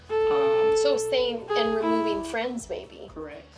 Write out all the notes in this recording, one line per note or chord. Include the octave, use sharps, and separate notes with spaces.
A4
G#4
E4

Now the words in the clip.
Um, so saying and removing friends maybe correct.